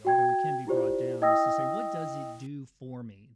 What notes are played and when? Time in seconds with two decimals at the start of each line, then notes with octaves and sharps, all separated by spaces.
0.05 F#4 G5 G#6
0.67 E4 F4 G4 C5 D5
1.22 E4 D#5 G5 D#6 E6 A#6